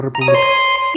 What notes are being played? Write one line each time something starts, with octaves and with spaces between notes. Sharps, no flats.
A#5
D#6
C#5
C6